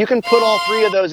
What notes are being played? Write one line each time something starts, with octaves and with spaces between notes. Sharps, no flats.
F5 C6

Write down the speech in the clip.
you can put all three of those